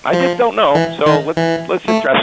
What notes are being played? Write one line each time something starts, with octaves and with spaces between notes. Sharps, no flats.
F3
E3
D#3
E3
A3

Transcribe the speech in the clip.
I just don't know. So let's let's just try